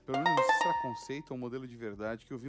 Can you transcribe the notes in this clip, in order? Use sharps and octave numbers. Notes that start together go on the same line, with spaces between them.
F5
A#5
C5
A5
A#5